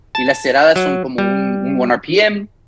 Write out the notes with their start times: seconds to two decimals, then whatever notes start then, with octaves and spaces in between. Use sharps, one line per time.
0.15 A5
0.76 F#3
1.18 G3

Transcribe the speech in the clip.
Y las cerradas son como un, un 1RPM,